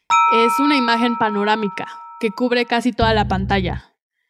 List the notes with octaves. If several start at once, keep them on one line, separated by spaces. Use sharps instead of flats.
A#5 E6 D7 D#7
C2 F2 B2 G#3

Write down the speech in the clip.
es una imagen panorámica que cubre casi toda la pantalla.